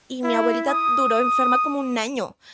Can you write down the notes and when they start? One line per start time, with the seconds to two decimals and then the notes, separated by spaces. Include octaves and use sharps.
0.24 E4
0.69 D#6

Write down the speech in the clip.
y mi abuelita duró enferma como un año.